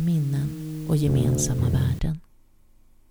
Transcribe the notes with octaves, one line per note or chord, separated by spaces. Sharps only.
D#3
F1 D2
D#1 F2 D3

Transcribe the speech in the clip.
minnen och gemensamma värden.